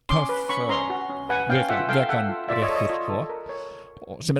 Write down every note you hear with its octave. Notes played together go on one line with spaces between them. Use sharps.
C#4 C6 D6
B4
C#4 B5 C#6
C#4 A#5 C6
F#4
C#4
B4 F#5 G#5
C#4 F5 G5
F4 E5 F#5
A4 F5 G5
A4 E5 F#5
F4
F4 D5 E5
C#5 D#5
A4
C#5 D#5
F4
A4
A#4
C#5